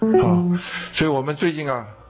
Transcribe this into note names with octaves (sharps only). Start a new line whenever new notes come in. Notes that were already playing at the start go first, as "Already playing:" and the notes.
A3
F#4
F3